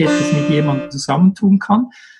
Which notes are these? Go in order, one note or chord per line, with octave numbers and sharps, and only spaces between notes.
F3 D4